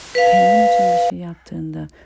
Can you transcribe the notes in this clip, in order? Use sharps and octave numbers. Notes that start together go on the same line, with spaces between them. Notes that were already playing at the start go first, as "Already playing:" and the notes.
B4 F5